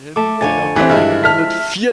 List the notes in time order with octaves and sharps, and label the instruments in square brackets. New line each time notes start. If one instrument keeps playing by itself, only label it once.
[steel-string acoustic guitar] A3 [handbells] E5 A5 D6
[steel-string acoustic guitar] F2 D3 C#5 [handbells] G#5 A6
[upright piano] E3 C4 [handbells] G4 E5 F#6
[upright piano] G2 [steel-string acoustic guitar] F3 G#3 E4
[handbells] E5 B6 [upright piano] A5 F6